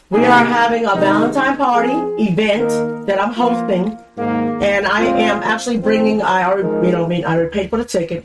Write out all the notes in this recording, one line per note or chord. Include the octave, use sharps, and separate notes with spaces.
C3 D#3 A#3 D#4 G#4
C3 D#3 G#3 D#4
F3 C4 G#4
D#3 A#3 D#4 A#4
F3 A#3 F4
G#2 D#3 A#3
A#2 G#3 C4 F4
F2 D#3 C4
F3 G#3 D#4 A#4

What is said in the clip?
We are having a Valentine party event that I'm hosting, and I am actually bringing. I already, you know, I mean, I already paid for the ticket.